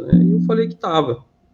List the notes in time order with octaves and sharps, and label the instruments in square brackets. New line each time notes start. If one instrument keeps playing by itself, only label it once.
[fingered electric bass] F3 B3 D4